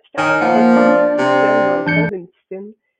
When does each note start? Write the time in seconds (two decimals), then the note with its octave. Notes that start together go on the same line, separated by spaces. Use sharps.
0.18 D#3 C#5 G#5
0.41 F3 A#3 F#5
0.77 D4 D5
1.18 C3
1.87 E3 D4 G6 C#7